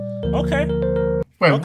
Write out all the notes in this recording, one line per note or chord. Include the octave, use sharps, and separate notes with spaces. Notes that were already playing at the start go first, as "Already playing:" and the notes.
Already playing: A#2 G3 D5
D2 D3 F3 A#3 A#4
A#4
C5
A#4